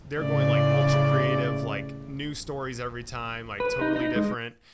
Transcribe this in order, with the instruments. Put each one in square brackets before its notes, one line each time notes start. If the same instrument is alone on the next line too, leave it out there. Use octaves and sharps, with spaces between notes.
[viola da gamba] A2 C#3 D5
[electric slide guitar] B4
D#4
D#4
G#3